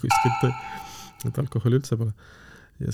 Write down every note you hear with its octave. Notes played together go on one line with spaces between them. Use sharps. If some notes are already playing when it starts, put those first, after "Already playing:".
G5 A5 E6 C#7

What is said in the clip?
kuskilt, et alkoholi üldse pole. ja